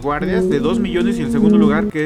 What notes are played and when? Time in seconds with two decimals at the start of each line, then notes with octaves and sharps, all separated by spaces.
0.20 F#3
0.50 A#3
0.80 A#3
1.39 G#3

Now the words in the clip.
guardias de 2 millones y el segundo lugar que